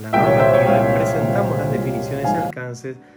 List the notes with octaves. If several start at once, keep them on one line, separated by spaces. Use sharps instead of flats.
C2 A#2 G#3 E5 G5
C#5
C5 E5
C#5
C2 A#2 G#3 C#5 F5
C2 A#2 G#3
C2 A#2 G#3
G#2 F3 G#3 F5 G#5